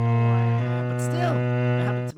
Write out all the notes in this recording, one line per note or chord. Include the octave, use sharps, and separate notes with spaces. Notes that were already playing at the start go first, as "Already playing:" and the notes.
Already playing: A#2
B2